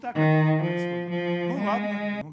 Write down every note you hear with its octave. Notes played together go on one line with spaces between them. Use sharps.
D#3
F3
F3
G#3